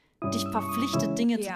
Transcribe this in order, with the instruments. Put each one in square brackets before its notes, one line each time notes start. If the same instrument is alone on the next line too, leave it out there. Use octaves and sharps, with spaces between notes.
[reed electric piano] G2 G3 C#4 E4 D#6
E6
C#6
D#6
C#3 E3 G#3 C#4 E4 E6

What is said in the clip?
dich verpflichtet, Dinge ja.